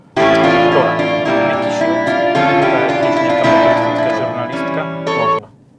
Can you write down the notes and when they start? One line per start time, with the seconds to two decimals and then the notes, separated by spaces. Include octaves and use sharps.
0.16 A2 E3 A3 C#4 E4 G4
0.44 D4 F4
0.72 E4
0.99 D4 F4
1.25 A#2 G3 A#3 D4 E4
1.53 D4
1.81 E4
2.07 D4 F4
2.35 D3 F3 C#4 F4 A4
2.62 E4 G4
2.89 D4 F4
3.03 E4
3.16 E4
3.29 D4 F4
3.43 A#2 F3 A3 D4 E4
3.70 D4
3.98 E4
4.52 E3 G3 C#4
5.07 A4 C#5